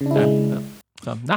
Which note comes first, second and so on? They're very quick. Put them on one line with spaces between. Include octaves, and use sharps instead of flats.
C#3 D4 E4 G#3